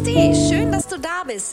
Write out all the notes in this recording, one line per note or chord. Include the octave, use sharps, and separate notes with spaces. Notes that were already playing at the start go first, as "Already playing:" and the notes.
Already playing: G1
D2 E4 E5